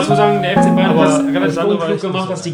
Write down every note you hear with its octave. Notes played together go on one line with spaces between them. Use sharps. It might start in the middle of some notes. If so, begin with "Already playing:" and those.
D3 F5
F3 A3 B3 C#5 G#5
C#4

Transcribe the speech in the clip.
dazu sagen, der FC Bayern Aber hat das relativ unklug gemacht, so dass die.